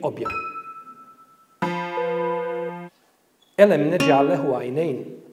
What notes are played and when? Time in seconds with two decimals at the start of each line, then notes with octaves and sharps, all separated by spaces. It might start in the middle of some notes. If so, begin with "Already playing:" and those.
0.25 E6 D#7
1.62 F3 B5
1.97 B4
4.00 C#4